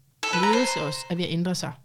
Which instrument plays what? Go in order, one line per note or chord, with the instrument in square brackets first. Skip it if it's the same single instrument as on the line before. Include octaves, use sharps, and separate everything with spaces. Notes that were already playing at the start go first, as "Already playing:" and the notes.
[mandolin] A4
B4
A#5
C5